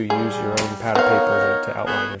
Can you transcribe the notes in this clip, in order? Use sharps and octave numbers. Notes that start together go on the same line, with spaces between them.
G3 G#4
B3 D#4 A#4 C#5 F5
A3 B3 G#4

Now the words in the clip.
use your own pad of paper to, to outline your